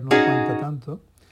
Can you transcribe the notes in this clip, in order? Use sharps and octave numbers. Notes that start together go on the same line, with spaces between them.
C#4 D#4 F#4 G#4